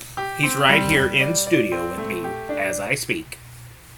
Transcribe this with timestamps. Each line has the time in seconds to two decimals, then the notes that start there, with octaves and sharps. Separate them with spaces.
0.17 G4
0.43 C4
0.69 G3
0.95 G3
1.20 D5
1.47 D5
1.72 C4
1.98 A3
2.24 G4
2.49 D4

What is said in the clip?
he's right here in studio with me as I speak.